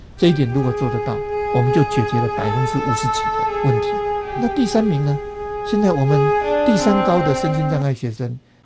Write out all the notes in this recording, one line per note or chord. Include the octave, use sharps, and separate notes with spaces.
G4
G#4
G#4
G#4
A4
G#4
G4
G#4
G#4
G#4
D4
C4